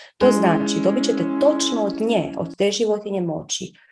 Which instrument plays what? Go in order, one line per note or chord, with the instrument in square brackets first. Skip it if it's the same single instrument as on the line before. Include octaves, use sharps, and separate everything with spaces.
[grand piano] G#3 [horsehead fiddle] C#4 E4